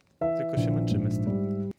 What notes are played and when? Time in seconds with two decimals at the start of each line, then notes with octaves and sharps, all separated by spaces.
0.21 E3 E5
0.56 A#1
0.91 G#2
1.27 G3